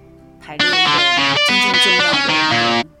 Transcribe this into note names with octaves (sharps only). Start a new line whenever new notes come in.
D4
F#4
D3
F4
C#3
D5
B3
B3
D4
C#4
D#3
A#2